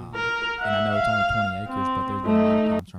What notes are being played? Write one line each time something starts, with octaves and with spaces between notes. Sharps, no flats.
A#4
E5 F#5
F5
C4
A3 D#4